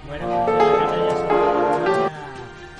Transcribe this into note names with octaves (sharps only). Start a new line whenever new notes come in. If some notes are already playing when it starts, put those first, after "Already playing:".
A#2 F3 A#3
A4
G#4
F2 D3 F3 G#3 A4
F3 A3 D4 F4 G#4 A#4
A#2 F#3 A3 G4